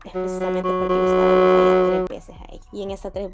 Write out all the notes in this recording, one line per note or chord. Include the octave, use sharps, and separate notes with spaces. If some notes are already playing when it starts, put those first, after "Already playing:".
F#3
F#3
F#3
F#3